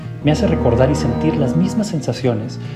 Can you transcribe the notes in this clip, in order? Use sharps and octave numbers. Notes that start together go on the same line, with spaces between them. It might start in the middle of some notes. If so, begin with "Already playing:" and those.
D#2 D#3 A#3 B3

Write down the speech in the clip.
me hace recordar y sentir las mismas sensaciones